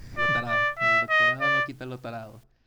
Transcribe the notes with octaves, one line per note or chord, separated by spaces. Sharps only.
D5
D5
E5
D#5
D5